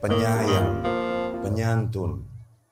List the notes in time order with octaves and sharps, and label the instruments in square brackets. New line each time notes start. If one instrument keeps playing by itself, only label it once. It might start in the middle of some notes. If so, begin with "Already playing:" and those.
[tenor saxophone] D#3 [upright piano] A#3
[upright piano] G2
[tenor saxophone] D#3
[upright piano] F4
[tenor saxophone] F3 [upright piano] A#3
[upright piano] F2
F4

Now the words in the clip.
penyayang, penyantun